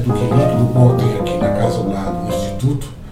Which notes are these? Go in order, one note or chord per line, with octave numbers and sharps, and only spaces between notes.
G#2 G#4
B4
F3 G#4
D5
D#5
G#2
F3
G4
G#2 G#4
F3 B4
C5
G#2 D5
C5
F3 B4
G2
F3
G2 C5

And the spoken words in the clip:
Duquelic, do qual tem aqui na casa ao lado um instituto,